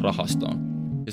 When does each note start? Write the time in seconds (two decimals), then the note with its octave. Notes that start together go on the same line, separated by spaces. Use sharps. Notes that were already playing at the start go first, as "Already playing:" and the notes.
Already playing: E3 G#3 B3
0.29 D#3 A#3 C#4
0.92 C#3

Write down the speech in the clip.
rahastoon. Ja